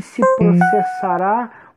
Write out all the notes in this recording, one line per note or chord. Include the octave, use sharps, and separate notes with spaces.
C5
F3
F#5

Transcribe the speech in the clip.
se processará